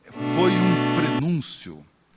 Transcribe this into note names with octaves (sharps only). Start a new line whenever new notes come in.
B2 A3 D4